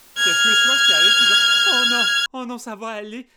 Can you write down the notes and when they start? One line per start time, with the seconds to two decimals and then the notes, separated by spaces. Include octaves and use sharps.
0.18 F6 G#6